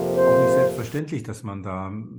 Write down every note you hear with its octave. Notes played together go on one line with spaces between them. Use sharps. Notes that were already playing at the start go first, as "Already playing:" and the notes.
Already playing: F2 C3 F3 A#3
C5